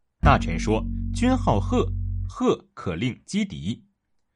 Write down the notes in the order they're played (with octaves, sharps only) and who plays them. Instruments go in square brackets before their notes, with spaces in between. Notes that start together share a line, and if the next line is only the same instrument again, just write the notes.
[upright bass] F#1 A#3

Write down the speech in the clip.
大臣说：“君好鹤，鹤可令击敌。”